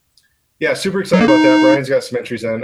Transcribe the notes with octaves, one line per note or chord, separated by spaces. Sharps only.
F#3
A#3
D#4